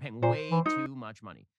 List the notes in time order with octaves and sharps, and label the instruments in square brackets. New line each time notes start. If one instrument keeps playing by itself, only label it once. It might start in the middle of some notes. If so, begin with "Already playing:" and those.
[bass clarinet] A#2 [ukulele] C5
[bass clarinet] E3
[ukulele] D#4